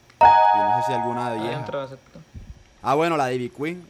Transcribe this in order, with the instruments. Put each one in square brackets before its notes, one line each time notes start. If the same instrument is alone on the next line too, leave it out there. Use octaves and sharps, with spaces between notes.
[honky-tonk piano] D#5 F#5 G#5 [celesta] A#5